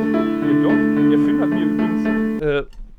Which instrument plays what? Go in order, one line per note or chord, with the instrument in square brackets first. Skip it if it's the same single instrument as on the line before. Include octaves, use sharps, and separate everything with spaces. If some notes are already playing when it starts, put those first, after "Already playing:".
Already playing: [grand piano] D3 A3
E4
D3
A3
D3
D3
A3
A3
A3